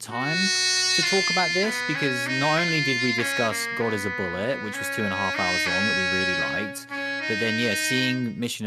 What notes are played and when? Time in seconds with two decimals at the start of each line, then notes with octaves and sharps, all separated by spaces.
0.11 F#4
1.03 F4
1.65 B3
1.95 C#4
2.26 D#4
2.57 F4
3.19 C#4
3.49 A#3
3.81 B3
4.74 C#4
5.35 D#4
5.67 C#4
6.90 C#4
7.21 D#4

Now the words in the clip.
time to talk about this because not only did we discuss God is a Bullet, which was two and a half hours long that we really liked, but then yeah, seeing Mission